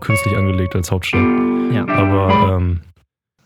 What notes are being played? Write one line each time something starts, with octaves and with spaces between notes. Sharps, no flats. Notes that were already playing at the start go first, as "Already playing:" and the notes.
C#5
G3 B3 F4 G4 A4
G3 D4 G4 E5
G#3 G#4 D5 B5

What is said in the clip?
künstlich angelegt als Hauptstadt. Ja. Aber ähm,